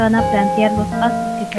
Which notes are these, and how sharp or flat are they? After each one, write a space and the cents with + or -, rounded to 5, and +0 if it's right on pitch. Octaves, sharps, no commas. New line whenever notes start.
C5 +0 G#5 -15
A#3 -45 F5 +0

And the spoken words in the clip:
van a plantear los pasos que se